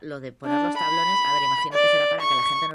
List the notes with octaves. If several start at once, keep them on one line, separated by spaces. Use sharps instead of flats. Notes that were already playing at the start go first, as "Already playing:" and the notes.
D4
B5
D5
C#6